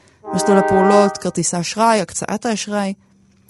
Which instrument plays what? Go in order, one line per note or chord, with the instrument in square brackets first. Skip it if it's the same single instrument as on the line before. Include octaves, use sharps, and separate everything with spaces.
[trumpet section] G#3 D#4 G4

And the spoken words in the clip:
מסלול הפעולות, כרטיס האשראי, הקצאת האשראי.